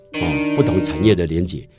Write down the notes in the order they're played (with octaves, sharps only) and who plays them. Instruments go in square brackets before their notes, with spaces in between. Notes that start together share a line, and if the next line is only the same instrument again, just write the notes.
[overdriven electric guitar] D#3 [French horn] D4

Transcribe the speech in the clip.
啊不同产业的连接。